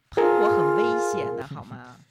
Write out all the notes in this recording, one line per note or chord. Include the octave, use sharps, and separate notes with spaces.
F4 G#4 A#4 G#5